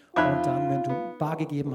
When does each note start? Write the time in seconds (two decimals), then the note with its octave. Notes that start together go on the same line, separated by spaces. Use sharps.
0.16 F2 D#4 F4 E5 B5 D6 F#6
0.89 B3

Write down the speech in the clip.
und dann, wenn du Bar gegeben